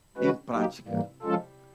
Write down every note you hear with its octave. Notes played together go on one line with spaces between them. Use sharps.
E3 G#3 C#4 F#4 B4
F#3 A#3 D#4 G4
G#2 E3 G3 A#3
F3 G#3 C#4 F4 A4